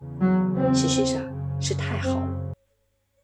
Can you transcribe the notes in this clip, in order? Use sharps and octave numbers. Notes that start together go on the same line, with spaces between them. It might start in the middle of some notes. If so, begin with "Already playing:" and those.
Already playing: E2 C#3
F#3
C4
F#2 C#3
C4